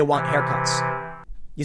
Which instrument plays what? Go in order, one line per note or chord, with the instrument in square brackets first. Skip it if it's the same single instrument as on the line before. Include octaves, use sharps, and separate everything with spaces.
[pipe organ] C3 E3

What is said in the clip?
want haircuts. You